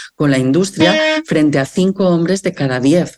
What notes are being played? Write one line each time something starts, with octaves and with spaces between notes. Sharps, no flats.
D#4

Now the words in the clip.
con la industria frente a cinco hombres de cada diez.